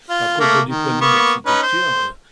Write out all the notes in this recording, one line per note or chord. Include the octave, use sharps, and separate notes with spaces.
F4
A3 A#3
D#3
A#3 B3 C#6
C#4 D#4 B4
C5